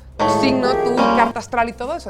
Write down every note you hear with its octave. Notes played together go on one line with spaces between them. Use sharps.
A2 D#3 G#3 A3 C#5 F5
F2 F4 G4 G#4 A#4
G3 A#3 C#4 A#5 C6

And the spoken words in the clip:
signo, tu carta astral y todo eso.